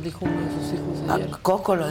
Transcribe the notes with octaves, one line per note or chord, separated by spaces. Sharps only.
D1 D4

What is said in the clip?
dijo uno de sus hijos ayer. Coco lo